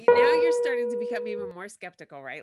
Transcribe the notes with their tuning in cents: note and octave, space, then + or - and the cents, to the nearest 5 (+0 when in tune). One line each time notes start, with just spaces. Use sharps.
B4 -40